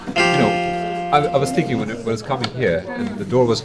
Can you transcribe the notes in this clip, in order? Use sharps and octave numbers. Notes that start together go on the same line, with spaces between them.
F3 F4 G4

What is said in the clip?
you know, I, I was thinking when, it, when I was coming here and the door was